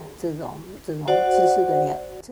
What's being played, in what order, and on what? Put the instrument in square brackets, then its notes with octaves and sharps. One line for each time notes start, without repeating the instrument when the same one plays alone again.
[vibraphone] F#4 C5 D5 F#5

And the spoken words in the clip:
这种这种知识的了